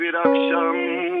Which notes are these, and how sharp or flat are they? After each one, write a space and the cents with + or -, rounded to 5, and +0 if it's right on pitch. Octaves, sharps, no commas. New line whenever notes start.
C#4 +0 B4 -20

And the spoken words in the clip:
bir akşam